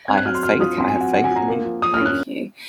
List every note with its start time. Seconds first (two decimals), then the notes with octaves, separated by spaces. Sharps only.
0.08 C4 G#6
0.17 F#6
0.25 F#3 F6
0.35 C6
0.43 F#3 F6
0.60 F4 D#6
0.78 C4 C6
0.89 G#5
0.95 F#3
1.01 F#5
1.12 F#3 F#5
1.24 G#5
1.30 F4
1.36 A#5
1.48 A#3
1.65 F3
1.82 F3 D#6
1.94 F6
2.00 C#4
2.06 F#6